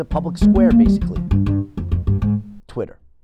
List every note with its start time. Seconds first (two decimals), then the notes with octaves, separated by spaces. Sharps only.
0.11 F3
0.41 G#3
0.55 A#3
0.70 A#3
0.86 G3
1.01 F3
1.16 F3
1.31 G2
1.46 G2
1.77 F2
1.92 F2
2.07 G2
2.22 G#2